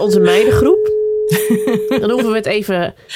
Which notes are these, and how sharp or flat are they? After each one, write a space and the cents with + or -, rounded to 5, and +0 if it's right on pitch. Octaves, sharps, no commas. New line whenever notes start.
G#4 +45